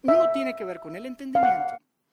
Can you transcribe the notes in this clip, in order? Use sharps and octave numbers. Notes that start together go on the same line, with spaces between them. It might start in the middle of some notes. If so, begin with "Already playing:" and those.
E5
F5
F#5